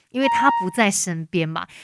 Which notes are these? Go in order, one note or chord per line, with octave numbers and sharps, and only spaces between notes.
A#5